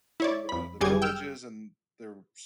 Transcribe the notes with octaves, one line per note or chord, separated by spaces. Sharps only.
E4 C#5 D5
F2 B5
G1 F#2 G3 G4 G#4 G#6
G5 E6 F6